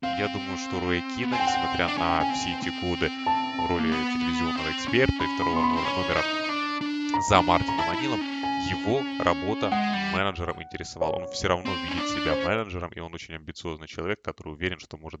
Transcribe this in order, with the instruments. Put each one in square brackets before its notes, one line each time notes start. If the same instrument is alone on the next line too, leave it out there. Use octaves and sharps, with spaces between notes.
[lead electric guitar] C4 [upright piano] F5
[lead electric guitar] B3
[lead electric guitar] C4 [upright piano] G#5
[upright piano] G5
F#5
G5
[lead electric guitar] D4
[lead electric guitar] C#4 [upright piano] G#5
[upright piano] G5
[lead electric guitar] C#4 [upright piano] G#5
[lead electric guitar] C4
C4
[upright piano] A5
A5
[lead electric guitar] A#3
B3
C4
C#4
[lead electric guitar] C#4 [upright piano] B5
[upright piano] B5
[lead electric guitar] B3 [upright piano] C6
[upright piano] B5
[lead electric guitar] C4
[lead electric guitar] C#4 [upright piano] B5
[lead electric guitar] D#4
D4
D4
[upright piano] A#5
[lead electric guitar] D4
C#4
[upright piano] A#5
[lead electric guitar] E4 [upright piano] A5
[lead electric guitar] E4
D#4
C#4
[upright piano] G#5
[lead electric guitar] G#3 [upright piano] F#5
[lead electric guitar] G3
[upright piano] C#5
[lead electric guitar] C4
C#4
D4
[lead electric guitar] C#4 [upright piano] C5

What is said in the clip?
Я думаю, что Роя Кина, несмотря на все эти годы в роли телевизионного эксперта и второго номера за Мартином Анилом, его работа менеджером интересовала. Он все равно видит себя менеджером, и он очень амбициозный человек, который уверен, что может